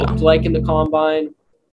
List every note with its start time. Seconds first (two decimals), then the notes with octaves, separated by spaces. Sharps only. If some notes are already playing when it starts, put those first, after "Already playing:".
Already playing: C2 C3 F3 A3
0.10 A3
0.41 C3